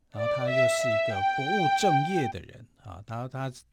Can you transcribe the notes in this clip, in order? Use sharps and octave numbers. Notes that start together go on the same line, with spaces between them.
D5
E5
E5
G5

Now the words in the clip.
然后他又是一个不务正业的人啊，他他